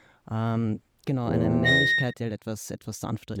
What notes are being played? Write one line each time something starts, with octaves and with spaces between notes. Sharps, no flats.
E2 C3
A#6